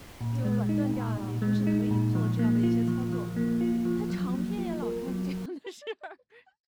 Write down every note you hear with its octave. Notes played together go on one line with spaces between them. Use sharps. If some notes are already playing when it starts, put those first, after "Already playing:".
A#2
G#3
D#4
A#2
A#2
G#3
D#4
A#2
F3
A#3
F4
F3
F3
A#3
F4
F3
F#3
A#3
F4
A#4
F#3